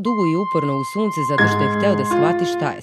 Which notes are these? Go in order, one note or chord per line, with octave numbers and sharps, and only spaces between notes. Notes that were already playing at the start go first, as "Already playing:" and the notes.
C6
G#2 G#6
F4